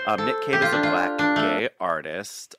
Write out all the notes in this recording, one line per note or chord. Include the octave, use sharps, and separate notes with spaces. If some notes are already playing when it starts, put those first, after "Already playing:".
Already playing: C5
A4
G4
F4
D4
F4
D4
A3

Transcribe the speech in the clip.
Um, Nick Cave is a black gay artist.